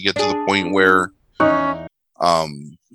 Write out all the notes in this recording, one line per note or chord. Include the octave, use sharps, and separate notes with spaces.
D4 G#4
E2 C#4 D#4 C#6 F#6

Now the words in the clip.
get to the point where um